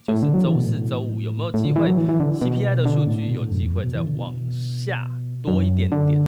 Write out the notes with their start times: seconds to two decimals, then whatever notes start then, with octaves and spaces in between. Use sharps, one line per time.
0.08 A2
0.23 D3
0.34 F#3
0.44 E3
0.56 B2
0.66 A2
1.54 A2
1.65 D3
1.76 E3
1.87 F#3
1.98 E3
2.09 E3
2.20 D3
2.42 B2
2.85 D3
3.07 A2
3.29 B2
3.40 A2
3.51 F#2
3.62 E2
3.73 F#2
3.84 B2
3.95 E3
4.05 D3
4.17 B2
5.48 F#2
5.92 D3